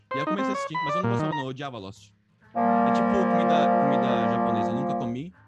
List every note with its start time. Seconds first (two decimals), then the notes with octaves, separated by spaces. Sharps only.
0.11 C5
0.27 D#4
0.38 C4
0.55 C#5
0.75 B5
0.89 D5
1.03 A#2
1.19 D#3
1.32 A#5
2.55 A#2 F3 G3 A#3